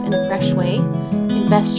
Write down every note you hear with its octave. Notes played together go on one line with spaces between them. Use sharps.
C#5
C#3 E3 B3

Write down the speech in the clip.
in a fresh way, invest